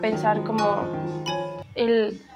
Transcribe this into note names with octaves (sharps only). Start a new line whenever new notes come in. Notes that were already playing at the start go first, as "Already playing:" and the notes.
Already playing: F3
D#3 F#3
F3 G#3
F3 D#5 G#5 C#6 F#6
F3
D#3
F3
F3 C#5 G#5 B5